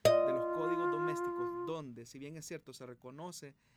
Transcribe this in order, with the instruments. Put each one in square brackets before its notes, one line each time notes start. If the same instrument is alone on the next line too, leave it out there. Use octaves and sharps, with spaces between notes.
[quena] F4 [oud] D#5